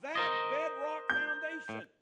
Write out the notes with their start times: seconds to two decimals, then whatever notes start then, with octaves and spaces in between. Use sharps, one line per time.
0.15 A#4 C5 D#5
1.10 G6
1.69 A2